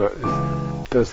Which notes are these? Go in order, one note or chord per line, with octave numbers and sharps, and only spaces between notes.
C#2 C#3 E3 D6